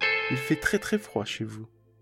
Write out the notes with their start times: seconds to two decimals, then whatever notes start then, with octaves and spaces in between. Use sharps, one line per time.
0.01 A4 C5 G#5